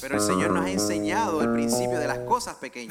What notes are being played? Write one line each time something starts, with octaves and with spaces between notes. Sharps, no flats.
G#2
F#2
G#2
F#2
G#2
A#2
B2